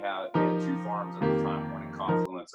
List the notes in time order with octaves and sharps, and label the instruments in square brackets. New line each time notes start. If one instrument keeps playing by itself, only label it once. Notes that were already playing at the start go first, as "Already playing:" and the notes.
Already playing: [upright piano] F4
F3 D#4 G4 A#4
F2 D#3 A#3 G4
F3 D#4 A#4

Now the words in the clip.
had they had two farms at the time, one in Confluence